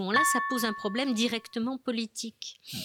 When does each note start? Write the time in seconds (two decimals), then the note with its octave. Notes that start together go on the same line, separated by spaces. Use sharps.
0.14 C#6 A6